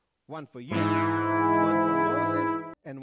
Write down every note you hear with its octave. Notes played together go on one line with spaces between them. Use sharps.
G#2 E3 E4